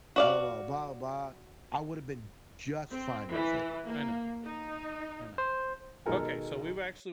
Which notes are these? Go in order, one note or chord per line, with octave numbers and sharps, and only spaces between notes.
F#4 D5 F5
C4
E3
A#3
D#4
C5
B2 D#3 G#3 A4 A#4 G#5